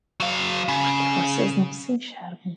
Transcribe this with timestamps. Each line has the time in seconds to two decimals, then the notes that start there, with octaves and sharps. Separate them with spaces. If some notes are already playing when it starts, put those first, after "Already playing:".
0.20 F#3 F5
0.68 C#3